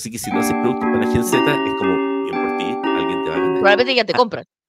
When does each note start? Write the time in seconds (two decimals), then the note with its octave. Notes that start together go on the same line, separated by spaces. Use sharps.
0.24 F#5
0.31 A#3 D4 G4 G5
0.81 A#3 D4 F#4
1.32 C#4 E4 G4 A#5
1.83 C#4 G4
2.33 B3 D4 G4 G5
2.83 C#4 E4 G4 A#5
3.35 C#4 F#4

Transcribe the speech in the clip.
Así que si no haces productos para la Gen Z, es como, bien por ti, alguien te va a ganar. Probablemente ya te ah, compran.